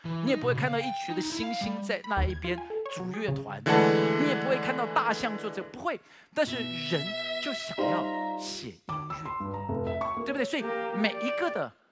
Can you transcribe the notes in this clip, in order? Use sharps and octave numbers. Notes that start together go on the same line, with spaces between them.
E3
D#4
B2
C#3
F5
G5
D#4
E4
F5
G3
B5
D#2
G#6
F4
G#5
A4
C#5
F#3
G#4
C#3
D3 E3 G#3 A3 F#5 A5
B2 E5
G3 D#4 F4 C5 A#5 C6
D6
E6
C6
G2
A#5
F1
E5
C#6
A#3
C#5
A#3 G4
G4 D5